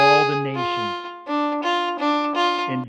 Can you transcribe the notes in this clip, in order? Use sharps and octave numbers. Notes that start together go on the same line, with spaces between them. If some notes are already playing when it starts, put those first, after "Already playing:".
Already playing: G#4
F4
D4
F4
D4
F4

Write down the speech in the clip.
all the nations. In